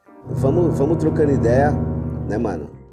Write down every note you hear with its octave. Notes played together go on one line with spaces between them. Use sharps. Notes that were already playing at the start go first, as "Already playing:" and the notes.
G1 D#2 B2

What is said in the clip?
vamos, vamos trocando ideia, né, mano?